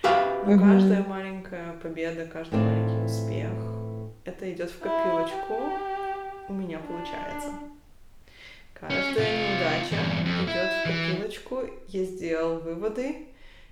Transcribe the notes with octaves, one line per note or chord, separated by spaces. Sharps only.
F#4 G4 B4 E5 F5
A2 E3 C4 D4 F4
E4
G4
D4
C#4
C3 F4
E2 G2
F2
E4
E3